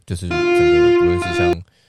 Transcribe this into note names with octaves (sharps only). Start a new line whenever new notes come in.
F4
F4